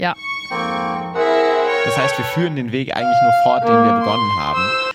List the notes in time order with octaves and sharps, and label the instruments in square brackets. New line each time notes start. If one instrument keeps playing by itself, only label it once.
[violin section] C#6
[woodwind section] F2 G#2 F3 [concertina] A#3 C4 G5
[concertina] C4 G#4 F#5 [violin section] E4 E5 [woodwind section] A#4
[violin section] C#5 G5
[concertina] A4 B4
[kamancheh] F5
A#3
C6
C5 E6